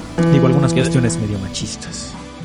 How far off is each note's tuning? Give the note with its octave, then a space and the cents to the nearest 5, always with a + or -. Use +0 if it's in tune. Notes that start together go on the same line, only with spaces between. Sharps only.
E3 +20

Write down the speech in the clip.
digo, algunas ¿Qué- cuestiones medio machistas.